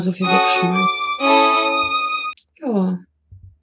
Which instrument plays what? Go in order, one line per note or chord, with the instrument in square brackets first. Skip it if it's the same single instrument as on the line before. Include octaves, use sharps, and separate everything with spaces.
[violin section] C#4 F#4 A4 D#6
D6
C#4 E4 A4 D#6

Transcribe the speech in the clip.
so viel wegschmeißt. Ja.